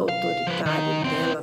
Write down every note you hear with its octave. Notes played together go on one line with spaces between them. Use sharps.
F5
F3 B4
D#3 D#4
E2 C4